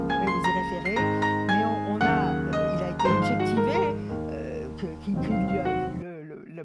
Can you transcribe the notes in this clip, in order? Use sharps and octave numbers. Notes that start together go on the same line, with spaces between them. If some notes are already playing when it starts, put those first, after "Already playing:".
Already playing: C#2 C#3 F3 A#3
G#5 G#6
C6 C7
A#5 A#6
C7
G#2 D#3 G#3 C4 A#5 A#6
A#5 A#6
G#5 G#6
D#2 C#3 F#3 A#3 F#5 F#6
D#5 D#6
A#5
G#1 G#2 F3 C5 C6
F5
F#4 F#5
A#4 A#5
A#4 A#5
D#2 D#3 A#3
F1 D#2 D#3 F#3 C4
F5
F5
F#4 F#5